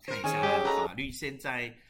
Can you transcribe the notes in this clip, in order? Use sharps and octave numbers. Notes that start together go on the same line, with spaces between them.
A#4 C5
D#3 C#4 G#4 G#5
G3 G4
F#4 A4 B4 D#5 A#5